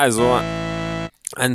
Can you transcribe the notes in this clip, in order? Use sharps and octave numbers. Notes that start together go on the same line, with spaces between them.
A1 E3 E5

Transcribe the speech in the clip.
also an